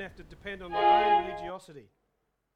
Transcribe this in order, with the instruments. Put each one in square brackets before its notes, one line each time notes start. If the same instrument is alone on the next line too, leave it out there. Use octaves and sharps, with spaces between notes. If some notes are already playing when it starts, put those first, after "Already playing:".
[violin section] F4 G#4 D#5 G#5